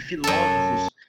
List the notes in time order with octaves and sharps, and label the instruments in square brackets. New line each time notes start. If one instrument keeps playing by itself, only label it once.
[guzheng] F#2 A4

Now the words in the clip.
filósofos,